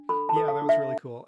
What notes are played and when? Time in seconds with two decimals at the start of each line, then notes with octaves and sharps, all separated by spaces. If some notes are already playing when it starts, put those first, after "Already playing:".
Already playing: D4
0.09 A4 B5
0.29 A5
0.36 A4
0.48 F5
0.62 D4
0.69 E5